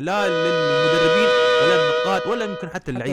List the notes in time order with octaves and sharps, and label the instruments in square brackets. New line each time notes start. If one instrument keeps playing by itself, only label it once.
[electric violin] B4 D#5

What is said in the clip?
لا للمدربين ولا النقاد ولا يمكن حتى حتى اللعيبة.